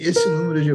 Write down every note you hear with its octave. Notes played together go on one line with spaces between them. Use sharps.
A#4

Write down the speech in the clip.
esse número de